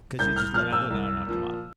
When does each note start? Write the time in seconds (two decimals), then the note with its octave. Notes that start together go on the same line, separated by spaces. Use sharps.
0.19 C2 G6
0.36 F6
0.54 A#2 F3 F6
0.73 E6
0.90 C2
1.27 A#2 F3